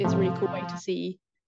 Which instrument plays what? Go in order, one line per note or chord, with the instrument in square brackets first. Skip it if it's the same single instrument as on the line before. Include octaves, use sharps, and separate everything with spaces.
[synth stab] A2 C3 A3 [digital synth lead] F3